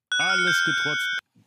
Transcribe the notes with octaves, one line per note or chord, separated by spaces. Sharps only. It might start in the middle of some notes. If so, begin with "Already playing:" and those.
F#6
C#7
F6
C#7
G6